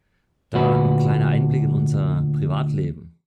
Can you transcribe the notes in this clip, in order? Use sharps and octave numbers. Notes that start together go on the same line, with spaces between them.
D2 A#2 F#4 B4